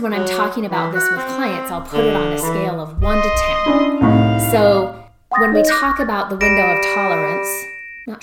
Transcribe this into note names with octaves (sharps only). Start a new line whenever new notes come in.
F#3
E3
F#4
C4
D3
E3
D#5 C6
C#4 D4 E4
C2 A2 D#4 F5
F#5 G5 C6 D#6 A6 A#6
D#4 C#5 D#5
D6 F#6 G6 A#6
A6
G3 A#6 D7 E7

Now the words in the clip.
when I'm talking about this with clients, I'll put it on a scale of one to 10. So when we talk about the window of tolerance, not